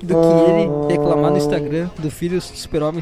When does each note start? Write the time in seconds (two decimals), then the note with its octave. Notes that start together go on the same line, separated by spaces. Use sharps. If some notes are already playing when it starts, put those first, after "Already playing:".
0.11 E3
0.64 D3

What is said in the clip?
do que ele reclamar no Instagram do filho do super-homem